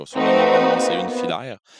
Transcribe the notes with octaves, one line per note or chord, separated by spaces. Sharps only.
A3 C4 D#4 F#4 B4
A#3
B3